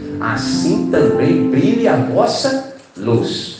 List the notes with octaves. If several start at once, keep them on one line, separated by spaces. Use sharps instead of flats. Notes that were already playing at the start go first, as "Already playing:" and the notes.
Already playing: G2 D3 G3 B3
G2
C4
F3
F4
A4
C4